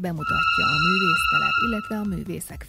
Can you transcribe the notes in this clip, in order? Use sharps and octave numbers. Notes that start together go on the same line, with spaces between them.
E6 F6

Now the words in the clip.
bemutatja a művésztelep illetve a művészek